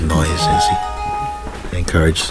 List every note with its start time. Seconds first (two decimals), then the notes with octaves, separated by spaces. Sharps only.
0.10 A#5
0.25 D#5
0.39 G#4
0.53 F#5
0.68 A#5
0.83 D#5
0.97 G#4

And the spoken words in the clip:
noise you see. Encourage